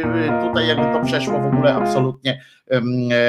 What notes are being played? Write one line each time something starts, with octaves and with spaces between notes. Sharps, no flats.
A#2
A#3 F4 A#4 D#5
A#2
A#3 F4 A#4 D#5
C3
G#3 F4
C3
G#3 F4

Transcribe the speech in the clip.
tutaj jakby to przeszło w ogóle absolutnie